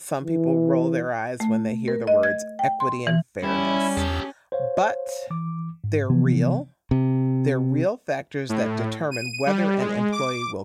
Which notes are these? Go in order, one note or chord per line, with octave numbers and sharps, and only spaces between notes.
E3
A3
A#4
D#5
G#6
G5
C6
E3
G3 C#4 E4
E2 G4 A4
C5 C#5 F5
E3 D6
G#2
C3 E3 F3 B3
C3
A2
D#7
G3
G#3
D6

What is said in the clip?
some people roll their eyes when they hear the words equity and fairness, but they're real. They're real factors that determine whether an employee will